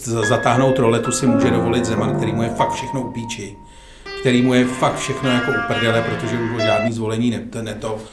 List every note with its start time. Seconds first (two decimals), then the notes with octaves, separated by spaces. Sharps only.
0.23 G#6
0.55 C5
1.05 E6
1.27 C#4
1.41 F2
1.97 G1
2.59 A#5
4.06 G4
4.64 F#2
5.23 A#3
5.71 A#3
5.93 E2
6.21 C3
6.59 E5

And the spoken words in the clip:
zatáhnout roletu si může dovolit Zeman, který mu je fakt všechno upíči který mu je fakt všechno jako uprdele, protože už o žádný zvolení ne, ne to